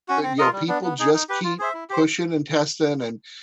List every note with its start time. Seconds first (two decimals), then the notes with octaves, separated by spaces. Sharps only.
0.08 C#4 F#4
0.23 C4
0.38 F4 A#4 D#5
0.53 G3
0.68 B3 D4
0.84 B3
0.99 D#4 G#4
1.14 D#4
1.29 G4 B4
1.44 F4
1.59 G#4 C5 E5
1.74 E4
1.90 G4 C5